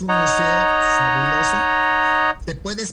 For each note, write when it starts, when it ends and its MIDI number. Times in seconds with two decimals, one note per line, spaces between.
0.09 2.31 63
0.09 2.31 73
0.09 2.31 75
0.09 2.31 78
0.09 2.31 82